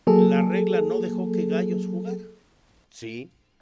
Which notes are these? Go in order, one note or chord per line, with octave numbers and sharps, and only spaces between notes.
F#3 A#3 G#4 A4